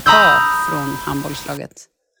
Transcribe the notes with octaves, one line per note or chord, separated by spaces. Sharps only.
A#5 B5 D#6 E6 G6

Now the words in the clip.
ta från handbollslaget.